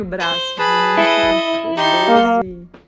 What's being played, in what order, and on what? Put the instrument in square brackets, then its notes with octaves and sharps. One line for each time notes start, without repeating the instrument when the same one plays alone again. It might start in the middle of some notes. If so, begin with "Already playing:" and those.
[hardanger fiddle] C5
[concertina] G#4 B4 A5 [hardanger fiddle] B5
[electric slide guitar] E4 [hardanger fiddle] A4 D#5
[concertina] D#4 G4 [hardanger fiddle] A4 C6
[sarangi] A#3